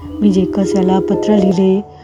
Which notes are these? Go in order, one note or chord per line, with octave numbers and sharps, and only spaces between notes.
D4
D#4
F4
D#4 G4
F4 G#4
C5 D#5
D#5
D5 F5